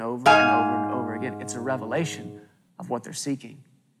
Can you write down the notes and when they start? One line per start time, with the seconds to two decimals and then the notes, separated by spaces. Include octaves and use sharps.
0.26 G#2 F5 G#5